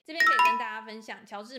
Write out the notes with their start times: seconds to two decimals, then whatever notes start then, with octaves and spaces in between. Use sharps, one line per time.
0.20 A#6
0.27 E6
0.33 A6
0.39 B5
0.45 D#7